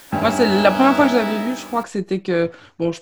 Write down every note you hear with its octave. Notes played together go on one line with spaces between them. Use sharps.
G2 D#3 B3 C#4 E4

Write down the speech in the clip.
Moi, c'est la première fois que j'avais vu, je crois que c'était que, bon, je